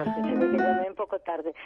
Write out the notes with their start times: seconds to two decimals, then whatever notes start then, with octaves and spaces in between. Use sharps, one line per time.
0.06 A3 A4
0.24 D#4
0.29 C4
0.36 F#4
0.41 F4
0.52 A3
0.58 F#4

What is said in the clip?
porque se ve que llamé un poco tarde.